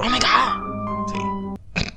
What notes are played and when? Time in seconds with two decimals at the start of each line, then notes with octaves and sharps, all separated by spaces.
0.07 D#4 D#6
0.34 G3
0.47 D6
0.61 G#2
0.87 G3 C6
1.13 G3 B5
1.40 G3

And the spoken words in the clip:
Oh my God. Sí.